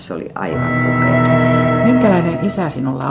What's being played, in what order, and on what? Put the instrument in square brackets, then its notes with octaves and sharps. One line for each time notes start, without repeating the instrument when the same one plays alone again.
[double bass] E2 B2 [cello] D#3 E5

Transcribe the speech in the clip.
Se oli aivan upeata. Minkälainen isä sinulla